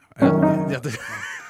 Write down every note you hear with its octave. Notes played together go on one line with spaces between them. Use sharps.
F#2 D#3 C#4
D#4